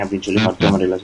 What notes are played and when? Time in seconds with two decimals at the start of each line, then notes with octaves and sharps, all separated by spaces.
0.37 A2
0.61 E2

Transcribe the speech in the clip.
அப்படின்னு சொல்லி மருத்துவமனையில்